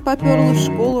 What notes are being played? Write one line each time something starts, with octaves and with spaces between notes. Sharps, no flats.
D#3
F#2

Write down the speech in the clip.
поперлась в школу